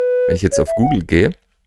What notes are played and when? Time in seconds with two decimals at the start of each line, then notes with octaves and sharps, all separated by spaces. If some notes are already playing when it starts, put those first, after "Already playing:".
Already playing: B4
0.52 C#5
0.67 E5
0.82 F#5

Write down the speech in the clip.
wenn ich jetzt auf Google gehe